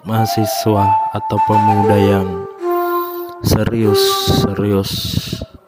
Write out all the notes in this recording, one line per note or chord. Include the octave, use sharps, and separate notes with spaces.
G5
F5
E5
F5
A5
A5
A5
G5
A4
G4
F4
G4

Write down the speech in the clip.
mahasiswa atau pemuda yang serius serius